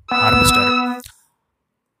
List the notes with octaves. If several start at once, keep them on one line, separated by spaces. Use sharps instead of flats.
B3 E6